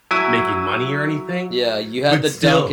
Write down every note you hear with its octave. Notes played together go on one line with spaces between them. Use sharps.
F#3 E4 G#5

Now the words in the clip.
making money or anything. Yeah, you had But the still. dunk